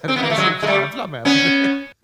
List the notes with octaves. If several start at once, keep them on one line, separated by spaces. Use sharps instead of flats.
C4
B3
A#3
A3
F#3 G#3
G#3
G3 A3
B3 C#4